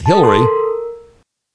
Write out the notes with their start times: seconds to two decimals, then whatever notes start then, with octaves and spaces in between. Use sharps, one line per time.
0.06 A5
0.15 A4
0.23 C6
0.32 A4
0.41 A#4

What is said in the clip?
Hillary